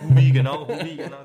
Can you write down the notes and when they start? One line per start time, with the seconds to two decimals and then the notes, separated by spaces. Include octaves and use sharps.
0.10 C3